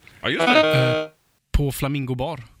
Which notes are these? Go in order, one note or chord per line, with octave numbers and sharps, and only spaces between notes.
E3
B3
D#4
D#3